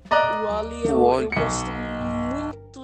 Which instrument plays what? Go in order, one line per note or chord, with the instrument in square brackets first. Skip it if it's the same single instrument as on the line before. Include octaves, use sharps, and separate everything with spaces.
[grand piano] D5 D#5 A#5 D6 F#6
B1 C#7